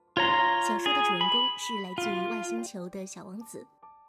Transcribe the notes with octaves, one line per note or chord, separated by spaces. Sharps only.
F4 C#5 A#5 C6
G#4
B5
F4